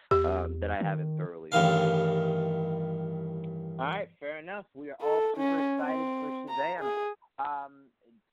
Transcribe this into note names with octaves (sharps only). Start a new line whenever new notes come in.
E2 G4
D#3
A1 G2 D#3 F5
A4
C#4
C4
A#5
G#4